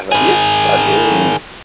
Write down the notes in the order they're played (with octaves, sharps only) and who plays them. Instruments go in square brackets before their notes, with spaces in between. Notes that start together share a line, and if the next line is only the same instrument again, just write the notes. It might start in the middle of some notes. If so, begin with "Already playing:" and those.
[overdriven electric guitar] D#3 G#4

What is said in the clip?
אבל יש צד mm.